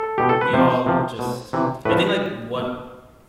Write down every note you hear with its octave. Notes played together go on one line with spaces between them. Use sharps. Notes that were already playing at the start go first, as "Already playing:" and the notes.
Already playing: A4
B2 G4
A4
B4
C3 F3 C5
C3 F3
B2
C3 E3
A2 B4
F3